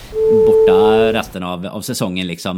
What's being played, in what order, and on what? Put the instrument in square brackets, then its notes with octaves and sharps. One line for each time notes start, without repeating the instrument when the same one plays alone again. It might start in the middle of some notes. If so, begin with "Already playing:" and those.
[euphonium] A4